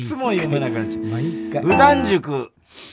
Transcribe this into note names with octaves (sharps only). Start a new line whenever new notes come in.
A3 B3 E4
F2 C#4 E4 G5 E7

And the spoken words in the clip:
い。つも読めなくなっちゃう。毎回。普段塾。